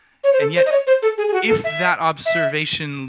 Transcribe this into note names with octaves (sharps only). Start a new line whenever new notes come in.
C#5
C5
A4
C5
D#5
C#5
C5
A4
G#4
G#4
F#4
A4
E5
E5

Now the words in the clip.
And yet, if that observation